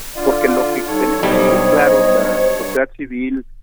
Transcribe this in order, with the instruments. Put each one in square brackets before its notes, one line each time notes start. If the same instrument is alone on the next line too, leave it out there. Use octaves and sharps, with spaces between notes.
[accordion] D3 F4 [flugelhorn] D5
[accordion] G2 C#5 [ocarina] D#4 [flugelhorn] A4
[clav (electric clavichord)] B1 G3 [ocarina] C5 [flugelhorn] D#5